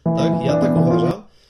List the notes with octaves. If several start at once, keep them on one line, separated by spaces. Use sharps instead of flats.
E3
E3
E3
D4
B3
E3
F4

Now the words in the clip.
Tak? Ja tak uważam,